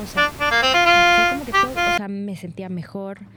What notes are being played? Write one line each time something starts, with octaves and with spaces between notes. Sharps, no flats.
D4
D4
A#3
C4
F4
F4
G4
F4